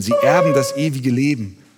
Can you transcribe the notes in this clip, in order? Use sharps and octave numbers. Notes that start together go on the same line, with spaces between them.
D5
C#5
C5
C#5